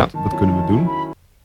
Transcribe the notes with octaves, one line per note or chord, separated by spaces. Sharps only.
D#3 A5
F#3 C#4 E4
D#3
F#3 C#4 E4
D#3 B5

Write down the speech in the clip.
wat, wat, kunnen we doen?